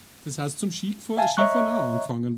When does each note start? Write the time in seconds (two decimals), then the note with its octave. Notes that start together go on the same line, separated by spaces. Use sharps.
1.17 E5 F5 G#5 A5
1.37 C#5 D#5 E5 A#5 C#6 F#6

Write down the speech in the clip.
Das heißt, zum Skifahren, Skifahren auch angefangen